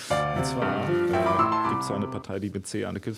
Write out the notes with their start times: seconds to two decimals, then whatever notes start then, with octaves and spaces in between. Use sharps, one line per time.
0.10 D2 D5 F5
0.36 C3
0.62 G2
0.88 F3
1.13 A1 E5 G5
1.26 B5 D6
1.39 A2 C6 E6
1.52 A5 C6
1.64 C2 B5 D6
1.90 C3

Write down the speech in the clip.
Und zwar äh, gibt es da eine Partei, die mit C anfängt.